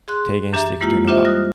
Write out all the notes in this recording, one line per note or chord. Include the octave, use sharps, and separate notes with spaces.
G#4 C6 F#6
F#2 E3 D4 G4 E5 A#5
G#3 A#3 E4 F4 G4
D4 F4 G4 C5 D#5 E5
G3 D#6 F6 F#6